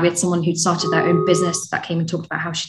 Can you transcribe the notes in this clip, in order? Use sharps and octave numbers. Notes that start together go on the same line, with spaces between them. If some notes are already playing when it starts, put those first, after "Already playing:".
F#4 G#4